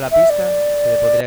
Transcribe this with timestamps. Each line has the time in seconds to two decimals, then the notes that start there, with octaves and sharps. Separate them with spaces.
0.11 E5
0.29 D5